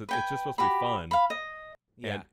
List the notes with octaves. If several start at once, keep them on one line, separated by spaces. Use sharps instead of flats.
B4 G5 G#5
F#4 G4 B5
F5 B5
D#5